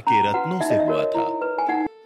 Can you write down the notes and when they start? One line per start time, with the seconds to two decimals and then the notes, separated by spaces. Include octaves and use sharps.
0.07 C#4 A#5
0.34 F#4 B4 F#5
0.61 D#4 E5
0.70 D#5
0.80 E5
0.88 F#4 A#4 C#5
1.14 E4
1.42 B4
1.58 G#5
1.69 D#4 F#5